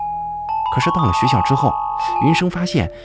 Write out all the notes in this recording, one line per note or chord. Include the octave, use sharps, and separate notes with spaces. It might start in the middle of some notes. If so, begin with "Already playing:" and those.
Already playing: G#5
A5
B5
C#6
D#6
A5
G#5
A5
G#5